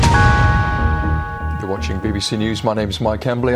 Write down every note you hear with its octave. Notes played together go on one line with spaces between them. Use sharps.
G#5 C#6 F#6 G#6